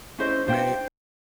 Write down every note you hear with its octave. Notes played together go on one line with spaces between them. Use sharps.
C#4 E4 C5 D#5
D4 C5 E5 G5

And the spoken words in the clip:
Mais